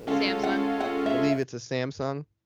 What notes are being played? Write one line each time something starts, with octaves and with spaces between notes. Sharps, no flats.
G#3 C#4 F4 A4 F#5
F#5
F#5
E5